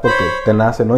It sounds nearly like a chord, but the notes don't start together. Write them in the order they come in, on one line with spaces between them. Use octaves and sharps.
C5 B5 C#5